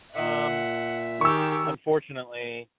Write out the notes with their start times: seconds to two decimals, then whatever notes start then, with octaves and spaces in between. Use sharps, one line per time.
0.15 A#2 E5 F#5
1.21 D#3 G4 G#4 C#6 E6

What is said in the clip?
um, unfortunately,